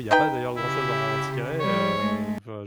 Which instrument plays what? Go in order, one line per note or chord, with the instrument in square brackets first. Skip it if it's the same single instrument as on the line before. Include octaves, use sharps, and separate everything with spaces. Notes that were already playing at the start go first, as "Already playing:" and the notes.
[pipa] D#4 B4 G5
[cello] C#3 G4 [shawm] E4
[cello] F3 G3 [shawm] C#5
[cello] G#3 A3